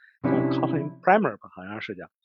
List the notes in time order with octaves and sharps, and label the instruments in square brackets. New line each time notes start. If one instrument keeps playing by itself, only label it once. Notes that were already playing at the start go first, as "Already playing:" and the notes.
[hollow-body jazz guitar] C3 F3 C#4 D4 E4 G4